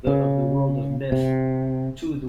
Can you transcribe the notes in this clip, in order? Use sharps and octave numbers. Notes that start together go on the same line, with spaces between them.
C#3
C3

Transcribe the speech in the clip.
the of the world of myth to the